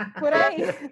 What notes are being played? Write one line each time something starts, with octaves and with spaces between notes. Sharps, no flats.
C#5 E5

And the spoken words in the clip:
por aí.